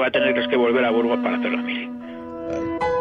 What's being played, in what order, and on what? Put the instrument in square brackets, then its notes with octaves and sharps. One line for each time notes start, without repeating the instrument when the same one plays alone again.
[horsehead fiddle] B3 [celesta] D5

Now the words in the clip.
va a tener es que volver a Burgos para hacer la mili. ¿Qué